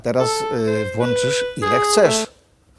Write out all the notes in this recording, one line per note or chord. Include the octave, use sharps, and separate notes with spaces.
A4
C5
B4
G#4
A3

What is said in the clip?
teraz e, włączysz ile chcesz.